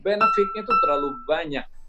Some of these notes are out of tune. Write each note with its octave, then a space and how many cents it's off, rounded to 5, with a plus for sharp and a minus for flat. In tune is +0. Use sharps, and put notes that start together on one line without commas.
E6 +25
E6 +15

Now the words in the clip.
Benefitnya itu terlalu banyak